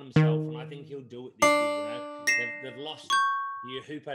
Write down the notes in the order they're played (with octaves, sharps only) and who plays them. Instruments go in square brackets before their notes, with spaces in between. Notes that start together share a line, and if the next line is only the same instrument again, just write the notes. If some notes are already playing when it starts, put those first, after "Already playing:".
[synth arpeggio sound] D#3
[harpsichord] D4 [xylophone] C7
[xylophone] A#6 C7 E7
C#6 G6